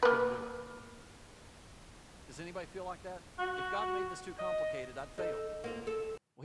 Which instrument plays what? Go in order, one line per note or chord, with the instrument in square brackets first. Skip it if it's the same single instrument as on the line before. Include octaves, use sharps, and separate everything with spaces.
[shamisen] A#3 B4
[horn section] F#4
D#5
[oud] D#4 A4
A#3 C4 F4
A4